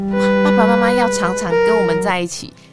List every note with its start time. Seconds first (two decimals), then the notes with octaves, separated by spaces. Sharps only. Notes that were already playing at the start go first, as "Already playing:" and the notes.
Already playing: G3
0.14 B4
1.05 G#3
1.51 F#3 A#4